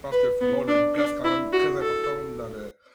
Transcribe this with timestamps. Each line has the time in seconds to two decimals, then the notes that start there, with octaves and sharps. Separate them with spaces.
0.12 B4
0.41 B3
0.68 D4
0.97 D4
1.24 E4
1.53 F#4
1.81 A4